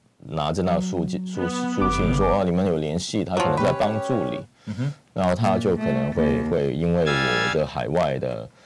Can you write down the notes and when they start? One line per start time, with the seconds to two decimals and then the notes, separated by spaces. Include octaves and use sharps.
0.67 F#3
1.37 B3
1.81 G1 D6
3.37 F3 F#3
3.57 C#4 G4 B4 C#5
5.40 A#2
5.77 A3
6.16 D#2
7.06 G3 F5 G#5 E6 G#6 A6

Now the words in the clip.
拿着那书书书信说、嗯、哦，你们有联系，他可能在帮助你，嗯，然后他就可能会会因为我的海外的，